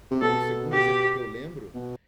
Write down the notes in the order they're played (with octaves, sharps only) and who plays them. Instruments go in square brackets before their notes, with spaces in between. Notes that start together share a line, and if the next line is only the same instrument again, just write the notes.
[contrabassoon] C3
[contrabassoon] B2 [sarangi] A4
[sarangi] G4
[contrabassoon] B2